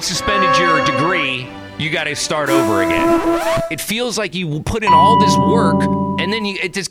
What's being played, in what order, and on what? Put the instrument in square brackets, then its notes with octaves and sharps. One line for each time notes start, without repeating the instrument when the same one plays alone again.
[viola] C4 C#5
[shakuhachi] E4
E5
[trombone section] F#2 D3 G3 [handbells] B5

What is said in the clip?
suspended your degree. You got to start over again. It feels like you put in all this work and then you, it just